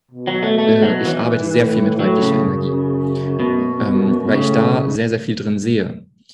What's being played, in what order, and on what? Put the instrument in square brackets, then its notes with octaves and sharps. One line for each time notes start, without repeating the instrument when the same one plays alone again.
[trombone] B2
[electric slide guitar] F#3
A3
A3
F#3
E3
[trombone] A2
[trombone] A2 [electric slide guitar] F#3
[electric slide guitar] C#3
[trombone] F#2
[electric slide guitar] B2
[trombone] F#2
[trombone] A2 [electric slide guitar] C#3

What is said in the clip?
äh, ich arbeite sehr viel mit weiblicher Energie, mhm. ähm, weil ich da sehr, sehr viel drin sehe,